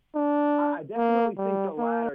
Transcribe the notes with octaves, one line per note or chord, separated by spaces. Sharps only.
D4
A#3
G3
A#3